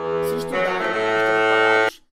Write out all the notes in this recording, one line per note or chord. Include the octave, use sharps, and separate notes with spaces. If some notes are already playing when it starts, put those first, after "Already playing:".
Already playing: E2 E3
F#2 F#3
F#2 F#3
A2 A3
A2 A3